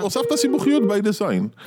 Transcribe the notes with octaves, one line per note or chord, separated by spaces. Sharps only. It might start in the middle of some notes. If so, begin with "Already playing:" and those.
A#4
A#4
F#4
G4
A#4